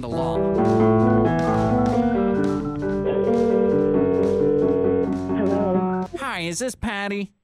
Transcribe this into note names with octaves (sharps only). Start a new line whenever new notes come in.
E3
G3
A2
A2
B3
E3
A2
B3
A#3
G3
D3
D3
G3
G3
A#3
G3
D3
F#2
G3
D3
F#2
F#2
F#2
F#2
F#3
F#3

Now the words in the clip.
the law. Hello. Hi, is this Patty?